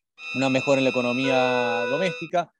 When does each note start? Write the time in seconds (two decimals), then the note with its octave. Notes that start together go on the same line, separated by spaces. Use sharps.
0.20 D#6 E6
1.25 B4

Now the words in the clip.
una mejora en la economía doméstica.